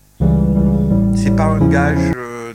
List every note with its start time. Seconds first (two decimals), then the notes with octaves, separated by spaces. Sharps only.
0.20 C#2 C#3 E3 G3
0.55 C#2 C#3 E3 G3
0.90 A1 A2 G3
1.26 A1 A2 G3
1.60 E2 C#3 F3 C#4 E4
1.95 F3 C#4 E4